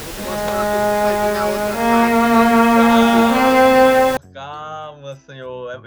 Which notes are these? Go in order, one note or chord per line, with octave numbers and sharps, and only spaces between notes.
G#3
A#3
C4